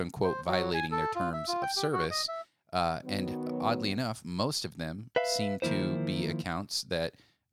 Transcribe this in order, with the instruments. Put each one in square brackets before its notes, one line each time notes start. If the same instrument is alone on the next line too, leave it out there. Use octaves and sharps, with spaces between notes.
[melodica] C5
F#3
G#5
A4
F4
E5
F4
G5
G4
F#4
D#5
E5
[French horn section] D#3 F#3 B3
[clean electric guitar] B4 E5 F5
D#3 F3 A#3 E4 C5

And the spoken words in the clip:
unquote violating their terms of service. Uh, and oddly enough, most of them seem to be accounts that